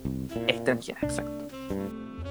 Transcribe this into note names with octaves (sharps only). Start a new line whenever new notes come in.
C2
A#2
D4
G2